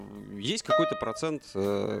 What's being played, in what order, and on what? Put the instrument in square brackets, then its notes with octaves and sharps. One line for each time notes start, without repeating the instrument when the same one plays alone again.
[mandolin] D#5